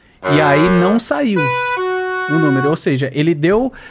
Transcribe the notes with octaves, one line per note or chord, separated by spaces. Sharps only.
F#2
B4
F#4